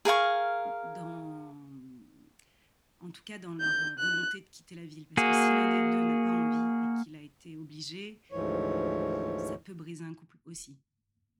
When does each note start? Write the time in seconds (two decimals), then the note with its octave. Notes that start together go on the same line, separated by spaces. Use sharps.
0.05 G#4 A#4 F5 C#6
3.60 G6
3.99 F#6
5.17 A#3 F#4 G#4
8.32 D2 G#2 E3 F3 C#5